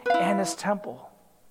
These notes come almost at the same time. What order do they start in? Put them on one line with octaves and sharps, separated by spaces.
B4 F5 E4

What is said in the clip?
and his temple.